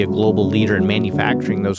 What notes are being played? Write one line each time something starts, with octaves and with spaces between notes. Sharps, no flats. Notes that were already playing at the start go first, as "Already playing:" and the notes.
Already playing: F#2 C#3 A3
F#3
F#2
C#3
A3
F#3
F#2
D3
B3
F#3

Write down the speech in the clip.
a global leader in manufacturing those